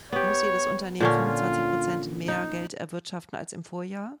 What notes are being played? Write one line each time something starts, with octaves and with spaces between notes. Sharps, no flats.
B3 G4 C#5
A#2 D3 C#4 F4
D#4